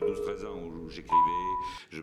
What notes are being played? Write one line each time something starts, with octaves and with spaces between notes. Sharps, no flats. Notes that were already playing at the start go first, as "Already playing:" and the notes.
G#4 A#4
A5 B5